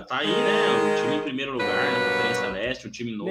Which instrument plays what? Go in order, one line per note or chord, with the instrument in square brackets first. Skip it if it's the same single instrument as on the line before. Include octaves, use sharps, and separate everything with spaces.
[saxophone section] D#3 G#3
G2 B2 F#3 A#3 F#4 B4